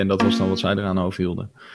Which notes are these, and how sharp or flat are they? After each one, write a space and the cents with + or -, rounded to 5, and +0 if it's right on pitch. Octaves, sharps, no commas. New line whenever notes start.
A#3 -30 C#4 +0 F4 +0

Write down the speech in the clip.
En dat was dan wat zij eraan overhielden.